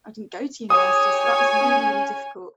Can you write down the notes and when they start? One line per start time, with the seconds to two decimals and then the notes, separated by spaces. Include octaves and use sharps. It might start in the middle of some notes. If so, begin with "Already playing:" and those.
0.70 G4 C#5 G#5 D#6
1.60 C#4